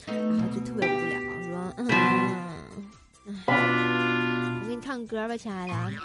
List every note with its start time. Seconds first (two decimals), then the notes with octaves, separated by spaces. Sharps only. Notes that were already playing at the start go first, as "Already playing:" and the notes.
0.07 A3 B3 D#4
0.37 D2 B2
0.82 G4
1.89 B2 F3 F#4
3.48 B2 D4 F4 B5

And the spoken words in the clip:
然后就特别无聊，说嗯，唉。我给你唱歌吧，亲爱的。